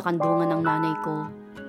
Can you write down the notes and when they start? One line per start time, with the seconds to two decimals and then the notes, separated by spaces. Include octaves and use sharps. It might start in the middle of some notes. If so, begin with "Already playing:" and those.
0.20 D5 G5 C6 D6
0.65 A5 B5 E6 F#6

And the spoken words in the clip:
kandungan ng nanay ko.